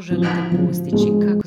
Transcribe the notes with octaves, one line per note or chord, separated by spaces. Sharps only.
F3
F3
G#3